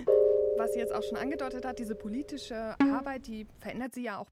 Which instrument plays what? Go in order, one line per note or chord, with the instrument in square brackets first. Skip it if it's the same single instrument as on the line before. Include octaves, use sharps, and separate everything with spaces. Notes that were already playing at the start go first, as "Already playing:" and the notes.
[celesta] G4 G#4 A#4 C5 D5 D#5
[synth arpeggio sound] C#4